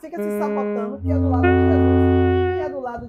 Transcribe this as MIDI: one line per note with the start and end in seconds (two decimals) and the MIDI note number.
0.17 0.98 56
0.96 2.64 41
1.43 2.85 66